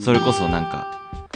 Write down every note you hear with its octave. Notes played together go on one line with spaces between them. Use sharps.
G4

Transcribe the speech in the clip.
それこそなんか